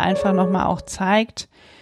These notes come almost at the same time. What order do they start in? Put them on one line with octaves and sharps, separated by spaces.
D5 A#4 C#5 G#4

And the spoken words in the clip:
einfach nochmal auch zeigt,